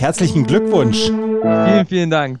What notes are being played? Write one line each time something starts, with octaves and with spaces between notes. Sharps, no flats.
A3
A2 E3 E5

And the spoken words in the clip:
Herzlichen Glückwunsch. Vielen, vielen Dank.